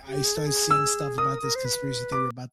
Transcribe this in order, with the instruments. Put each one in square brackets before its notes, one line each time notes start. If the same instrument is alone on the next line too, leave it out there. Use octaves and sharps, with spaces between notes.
[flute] G4
G#4
A4
G#4
[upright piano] E6
[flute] A#4 [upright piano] D#6
[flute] A#4
C5
B4
[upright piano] D6